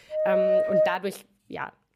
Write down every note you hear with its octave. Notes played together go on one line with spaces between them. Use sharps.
D#5